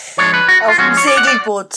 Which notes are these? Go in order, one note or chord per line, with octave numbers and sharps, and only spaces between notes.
F3 G#3 D4 C#5
B4
F#4
F4
F3 G#3 C#4 F#4
C#5
D5
F#5
D5